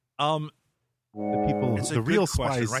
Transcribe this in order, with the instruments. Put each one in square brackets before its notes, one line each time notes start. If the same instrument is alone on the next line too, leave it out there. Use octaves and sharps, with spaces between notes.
[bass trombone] G#2 [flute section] D5 F#5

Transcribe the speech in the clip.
Um, The people, the real question, spies right?